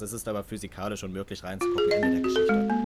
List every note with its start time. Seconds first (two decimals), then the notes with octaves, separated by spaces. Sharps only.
1.61 F4
1.78 G#4
1.91 D#5
2.03 C4
2.24 F#4
2.36 A4
2.49 G#3
2.70 A#3